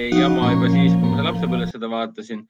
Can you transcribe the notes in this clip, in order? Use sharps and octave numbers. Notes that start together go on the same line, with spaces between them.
F3 D#4 F#4
F3
A#2 A#3 C#4
A#2
F3
F3
A2 A#3
A2
F3
F3